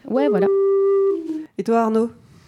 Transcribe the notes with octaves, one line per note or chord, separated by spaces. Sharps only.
A4
G#4
G4
E4
D#4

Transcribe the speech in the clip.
Ouais, voilà. Et toi, Arnaud?